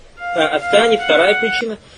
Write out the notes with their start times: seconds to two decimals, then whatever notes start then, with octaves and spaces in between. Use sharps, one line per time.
0.19 F5
0.61 F5
1.01 F#5